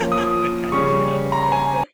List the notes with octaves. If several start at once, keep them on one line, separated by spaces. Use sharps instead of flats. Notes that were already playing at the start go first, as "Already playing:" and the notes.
Already playing: F3 A#3 C#4
D#6
C#3 G3 C#4 C#6
A#5
G#5